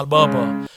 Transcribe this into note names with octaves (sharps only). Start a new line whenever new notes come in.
C#3 G#3 C#4